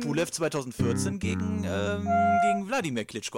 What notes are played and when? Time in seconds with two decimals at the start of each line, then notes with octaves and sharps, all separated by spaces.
0.79 G2 C3
1.23 F#2
2.08 F5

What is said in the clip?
Pulev 2014 gegen, ähm, gegen Wladimir Klitschko.